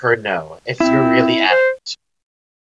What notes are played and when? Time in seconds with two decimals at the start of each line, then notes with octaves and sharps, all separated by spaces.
0.80 C4 E4
1.50 C5